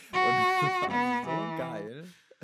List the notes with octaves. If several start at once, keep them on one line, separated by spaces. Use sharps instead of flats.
F#4
B3
E3